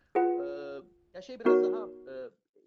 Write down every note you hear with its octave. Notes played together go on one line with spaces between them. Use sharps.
F4 G#4 B4 F#5
B3 D#4 F#4 A#4 C#5